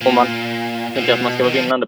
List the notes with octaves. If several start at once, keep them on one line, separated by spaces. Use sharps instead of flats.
A#2
B2
D#3
F3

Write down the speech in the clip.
om man tänker att man ska vara vinnande